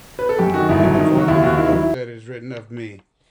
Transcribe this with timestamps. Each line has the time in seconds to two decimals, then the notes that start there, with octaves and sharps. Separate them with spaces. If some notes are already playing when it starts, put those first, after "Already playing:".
0.19 B4
0.29 A4
0.39 F#2 G4
0.54 D#3 F#4
0.69 G1 E4
0.84 F#3 E4
0.98 D#3 D#4
1.14 F#3 F#4
1.28 D#2 E4
1.43 D#2 F#4
1.58 D#3 E4
1.72 F#3 E4